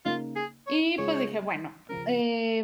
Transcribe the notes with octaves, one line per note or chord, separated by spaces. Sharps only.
C#3 A#3 D#4 F4
G#4
C#5
C#3 G#3 F4 G#4 C#5
C#3 F3 C#4 A#4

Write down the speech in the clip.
Y pues dije, bueno, eh,